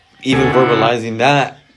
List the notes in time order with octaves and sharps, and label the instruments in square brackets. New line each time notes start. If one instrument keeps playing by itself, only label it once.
[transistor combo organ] D2 A4 G#5 [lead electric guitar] C#3 F#4
[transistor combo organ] E4 F#5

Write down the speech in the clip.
even verbalizing that